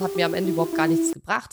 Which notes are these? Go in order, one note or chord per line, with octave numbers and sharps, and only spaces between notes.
G4
G4
E4
F4
E4
E4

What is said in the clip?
hat mir am Ende überhaupt gar nichts gebracht.